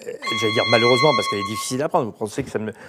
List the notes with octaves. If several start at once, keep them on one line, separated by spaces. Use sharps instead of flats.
C#6 C7